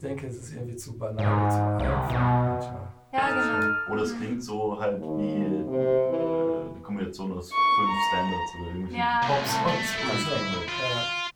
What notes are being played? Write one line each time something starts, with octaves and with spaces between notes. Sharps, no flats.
G#2
C2
B2
D#4 A4 A5 F6
D#2
C3
E3
C#6
A#5
C2
A3
E4
F4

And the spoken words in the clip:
denke, es ist irgendwie zu banal oder zu einfach manchmal. Ja, genau. Oder es Mhm. klingt so halt wie äh, eine Kombination aus fünf Standards oder irgendwelchen Ja, Pop-Songs genau. Also, geschrieben wird. ja.